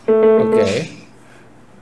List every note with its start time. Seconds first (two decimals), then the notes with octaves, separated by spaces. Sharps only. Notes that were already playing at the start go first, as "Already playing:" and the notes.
0.08 A3
0.23 A3
0.38 A3
0.52 A3